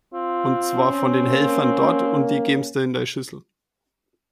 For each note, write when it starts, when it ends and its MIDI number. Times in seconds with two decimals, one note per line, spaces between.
0.14 2.27 60
0.14 0.91 65
0.77 2.70 61
1.29 2.73 58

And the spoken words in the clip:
und zwar von den Helfern dort und die geben es dir in deine Schüssel.